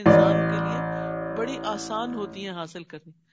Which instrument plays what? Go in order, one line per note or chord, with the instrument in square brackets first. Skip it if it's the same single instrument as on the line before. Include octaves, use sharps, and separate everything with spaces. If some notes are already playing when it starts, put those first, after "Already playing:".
[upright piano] A1 D5